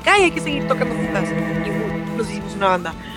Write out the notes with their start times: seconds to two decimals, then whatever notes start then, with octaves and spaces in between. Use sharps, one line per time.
0.15 E3 G#3